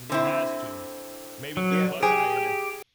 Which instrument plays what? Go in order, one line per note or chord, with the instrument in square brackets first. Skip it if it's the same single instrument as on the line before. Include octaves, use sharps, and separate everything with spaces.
[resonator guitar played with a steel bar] D3 C4 E4
[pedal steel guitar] F#3
[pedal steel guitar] G4 [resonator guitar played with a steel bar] G#4